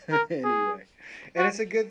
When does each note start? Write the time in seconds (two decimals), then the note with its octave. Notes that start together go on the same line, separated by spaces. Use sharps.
0.12 A#4
0.44 G#4
1.38 F#4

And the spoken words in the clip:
anyway. And it's a good